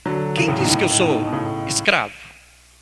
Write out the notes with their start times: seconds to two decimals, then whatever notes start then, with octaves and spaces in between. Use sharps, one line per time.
0.06 D3 F#3
0.37 C#3 E3
0.48 A2 C#3
0.58 G#2 B2
0.69 A2
0.79 G#2
0.90 A2
1.01 G#2 B2
1.27 B2
1.33 A2 C#3